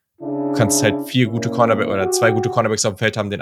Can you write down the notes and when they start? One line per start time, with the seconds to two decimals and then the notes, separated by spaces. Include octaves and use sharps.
0.22 C#3 D4 E4
1.26 A#2 C#4 E4
1.99 F#4 G4